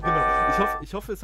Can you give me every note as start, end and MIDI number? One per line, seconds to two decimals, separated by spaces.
0.04 0.76 37
0.04 0.76 75
0.04 0.76 78
0.04 0.76 79
0.04 0.76 81
0.04 0.76 86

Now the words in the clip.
genau. Ich hoffe, ich hoffe, es